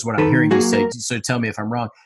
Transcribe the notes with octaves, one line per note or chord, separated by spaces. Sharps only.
D#3 A4 B4
F#3 A#3 F#4 G#4
A#4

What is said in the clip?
is what I'm hearing you say. So tell me if I'm wrong.